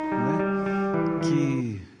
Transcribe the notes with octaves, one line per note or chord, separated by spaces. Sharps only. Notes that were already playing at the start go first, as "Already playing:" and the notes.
Already playing: D#4
G3
G3
G3
E3
E3